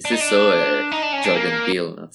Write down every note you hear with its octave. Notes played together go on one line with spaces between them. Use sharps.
D4
D#4
D4
D#4
D4
C#4
D4
A#3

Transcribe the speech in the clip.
C'est ça, euh, Jordan Peele.